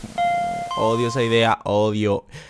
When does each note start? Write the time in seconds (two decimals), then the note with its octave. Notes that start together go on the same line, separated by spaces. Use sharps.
0.18 F5
0.71 C6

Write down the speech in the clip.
Odio esa idea, odio,